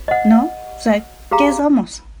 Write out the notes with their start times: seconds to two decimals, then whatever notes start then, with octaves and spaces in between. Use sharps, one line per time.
0.08 D#5 F#5
1.31 G4 G#4 F5 A#5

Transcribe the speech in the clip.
¿No? O sea, ¿qué somos?